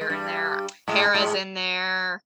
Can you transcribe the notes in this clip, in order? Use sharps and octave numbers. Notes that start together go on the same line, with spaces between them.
G#3
G2 G3
G#2 G#3
G#2 G#3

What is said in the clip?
are in there. Hera's in there.